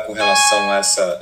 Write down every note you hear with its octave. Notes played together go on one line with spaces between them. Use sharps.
G#5 C#6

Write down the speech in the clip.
com relação a essa,